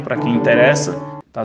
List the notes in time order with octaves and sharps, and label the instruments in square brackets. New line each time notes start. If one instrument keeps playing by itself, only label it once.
[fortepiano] D3 [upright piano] E3
[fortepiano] D3 [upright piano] G3
[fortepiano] D3 [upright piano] B3
[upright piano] C#3
C#4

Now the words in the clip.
para quem interessa. Tá